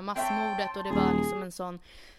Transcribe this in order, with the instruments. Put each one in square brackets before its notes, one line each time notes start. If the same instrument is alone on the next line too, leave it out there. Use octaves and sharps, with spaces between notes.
[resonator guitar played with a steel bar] C4 C#5 E5 [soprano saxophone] G5 [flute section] A5 C6
[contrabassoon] D#1 [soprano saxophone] G#4